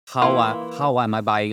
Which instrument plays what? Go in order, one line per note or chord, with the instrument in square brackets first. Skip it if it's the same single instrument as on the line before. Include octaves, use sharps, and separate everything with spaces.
[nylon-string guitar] E3 A#3 E4 [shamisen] F4